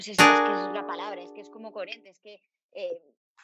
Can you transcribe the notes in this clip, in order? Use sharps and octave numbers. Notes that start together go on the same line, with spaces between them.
D4 F#4 G#4 A#4